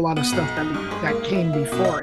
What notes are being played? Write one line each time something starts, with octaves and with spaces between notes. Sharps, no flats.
B3
B1
D#4
G2
G#3
A#3
E4
A#3
B2
D#5